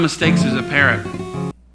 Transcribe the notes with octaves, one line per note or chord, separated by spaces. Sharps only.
D2 D3 F3 A3
A3
F#4
F4
G#2 F3 F#4
F4
F#4
F4
F#4
C#3 F3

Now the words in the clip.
mistakes as a parent.